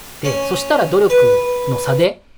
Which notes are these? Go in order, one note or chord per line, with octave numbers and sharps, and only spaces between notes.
C#4
B4